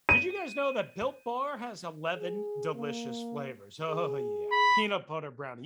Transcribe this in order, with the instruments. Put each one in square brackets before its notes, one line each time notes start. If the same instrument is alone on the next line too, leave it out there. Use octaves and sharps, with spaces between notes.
[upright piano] D#7
[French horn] G#4
A#3
G#4
[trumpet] B5